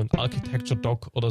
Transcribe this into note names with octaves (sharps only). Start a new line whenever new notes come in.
E3
B3
G3
B3